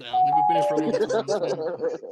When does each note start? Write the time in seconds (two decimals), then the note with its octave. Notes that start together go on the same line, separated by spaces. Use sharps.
0.13 F#5
0.32 G#5
0.55 D5
0.76 D#4